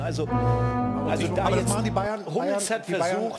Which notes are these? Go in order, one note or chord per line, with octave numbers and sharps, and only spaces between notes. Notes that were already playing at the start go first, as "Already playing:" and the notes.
Already playing: A#1
B1 A#2 B3
G#1 G#2
B1 A#2 A#3